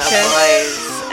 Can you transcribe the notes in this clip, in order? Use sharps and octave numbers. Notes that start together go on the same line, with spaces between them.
G5
F5
C#5
D#5